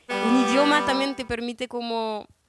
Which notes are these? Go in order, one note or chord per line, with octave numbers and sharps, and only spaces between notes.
G3 B3